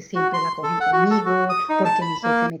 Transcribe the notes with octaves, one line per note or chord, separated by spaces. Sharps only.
F#4
C6
A4
F#5
F#4
A4
F#4
D#6
D#4
A5
B5
A#3